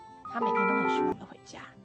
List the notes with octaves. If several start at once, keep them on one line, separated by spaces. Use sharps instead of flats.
D#6
A#3 G#4 A#4 A5 B5
E6 F6 B6 D7
C4
F#4 G#4 G5 A5
D4 F#4 G#4